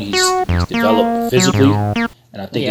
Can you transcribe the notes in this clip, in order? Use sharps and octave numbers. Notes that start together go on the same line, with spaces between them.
F#4
F2
A#3
F#3
G#2
A#3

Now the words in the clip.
He's he's developed physically, and I think yeah.